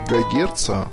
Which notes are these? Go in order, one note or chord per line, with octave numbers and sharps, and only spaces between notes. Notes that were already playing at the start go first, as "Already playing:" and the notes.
Already playing: D#3
A#4
G#3 B4
E3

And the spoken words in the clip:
ГГц